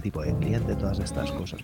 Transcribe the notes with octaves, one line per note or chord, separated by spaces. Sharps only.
A1 E2 D3 D#3 F3
C#2 E3 C4
D2 C#4